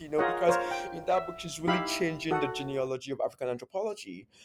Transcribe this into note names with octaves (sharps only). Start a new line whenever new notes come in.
F4 G#4 A#4 C#5 D#5 F#5
F4 A#4 C5 C#5
G5
E5
D#4 E4 G4 E5 F5 B5
F#4 A4 F#5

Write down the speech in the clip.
You know, because in that book she's really changing the genealogy of African anthropology.